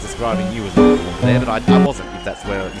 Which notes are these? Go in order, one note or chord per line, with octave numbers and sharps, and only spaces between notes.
F#3
B3 D4 G#4 D5
B2
F#3 C#4 G#4 D5